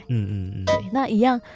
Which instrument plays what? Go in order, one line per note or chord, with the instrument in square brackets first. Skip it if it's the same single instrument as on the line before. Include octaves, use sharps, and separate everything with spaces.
[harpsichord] B4 D#5